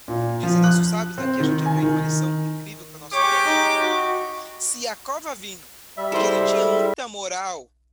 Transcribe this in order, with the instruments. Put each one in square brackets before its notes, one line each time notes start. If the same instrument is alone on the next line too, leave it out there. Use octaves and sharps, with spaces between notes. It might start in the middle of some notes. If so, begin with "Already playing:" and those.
[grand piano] A#2
F3
F#6
C4
D#3
G#5
D#3
[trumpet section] G#3 G4 D6 [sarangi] C#5
[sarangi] D#4
F#4
[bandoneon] G3 E5
[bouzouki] G#3 A4 [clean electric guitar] E4 C5